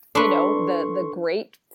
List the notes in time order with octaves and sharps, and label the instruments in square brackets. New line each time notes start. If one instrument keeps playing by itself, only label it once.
[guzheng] D4 B4 [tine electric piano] A4 C6 C#6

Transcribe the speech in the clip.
You know, the, the great